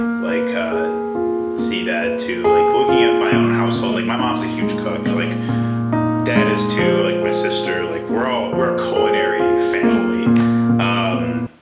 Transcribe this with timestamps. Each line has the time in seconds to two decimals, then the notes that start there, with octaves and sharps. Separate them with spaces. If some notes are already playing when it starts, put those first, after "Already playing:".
Already playing: A#3
0.28 B4
0.71 G#4
1.15 F4
1.58 A#3
2.02 B4
2.44 G#4
2.89 F4
3.32 A#2
3.75 A#2
4.19 D#4
4.62 G#3
5.06 A#2
5.49 A#2
5.92 D#4
6.36 G#3
6.79 F3
7.22 G#4
7.66 F4
8.09 A#3
8.53 F3
8.96 G#4
9.40 F4
9.83 A#3
10.26 A#2
10.69 A#2
11.13 B3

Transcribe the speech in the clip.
like uh, see that too. Like looking at my own household, like my mom's a huge cook. Like dad is too. Like my sister. Like we're all we're a culinary family. Um,